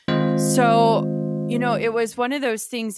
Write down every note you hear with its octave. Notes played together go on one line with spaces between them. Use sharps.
D#3 G#3 C4 F4 C5 D#5